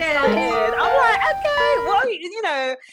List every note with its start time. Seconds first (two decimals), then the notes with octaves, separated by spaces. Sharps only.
0.23 G#3 A4 A#4
0.36 E4 A5 D7
0.51 A#4 F#5 D6 D#6
0.83 A#4 F5 F#5 G#5 A5
1.15 G5
1.57 A#4 B5